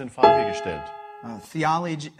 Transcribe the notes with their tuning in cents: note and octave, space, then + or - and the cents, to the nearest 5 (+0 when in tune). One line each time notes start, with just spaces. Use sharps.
G#4 +0 E5 +35 G#5 +40